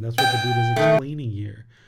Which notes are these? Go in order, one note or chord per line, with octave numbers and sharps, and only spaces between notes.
G5
D#3 A3